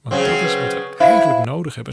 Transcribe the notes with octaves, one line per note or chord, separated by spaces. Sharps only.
C#3 F#3 C4
B4
E4 C5 E5 F5